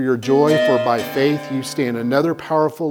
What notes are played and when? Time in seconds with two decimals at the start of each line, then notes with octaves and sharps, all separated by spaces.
0.23 B3
0.47 F4 A#4 D#5 E5
0.98 D3 C4 D5